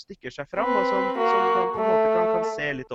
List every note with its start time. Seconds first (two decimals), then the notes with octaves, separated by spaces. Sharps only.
0.56 C4 B4
1.18 A#3 F#4
1.76 A3